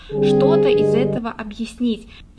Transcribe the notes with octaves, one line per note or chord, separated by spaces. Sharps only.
D3 G3 C4 G#4
G2 D3 G#3